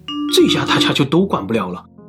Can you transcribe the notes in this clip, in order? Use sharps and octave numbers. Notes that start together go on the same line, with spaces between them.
D4
F4
D#4
D4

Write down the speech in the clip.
这下大家就都管不了了。